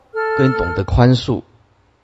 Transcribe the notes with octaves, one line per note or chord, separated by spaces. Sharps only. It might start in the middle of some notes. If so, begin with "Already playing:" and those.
A4 F6